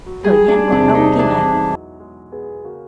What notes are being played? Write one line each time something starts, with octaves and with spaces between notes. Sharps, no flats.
G3 G#4
D4
C3 D4
D#4
E3 D4